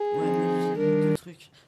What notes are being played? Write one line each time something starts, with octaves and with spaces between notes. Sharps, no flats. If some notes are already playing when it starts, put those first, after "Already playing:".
Already playing: G#4
F3 C4 D#4
D#3 G3 D4 A#4